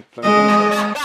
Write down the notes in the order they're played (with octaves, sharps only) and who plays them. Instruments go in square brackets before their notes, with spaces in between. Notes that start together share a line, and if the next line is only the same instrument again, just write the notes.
[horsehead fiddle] G#3 D#5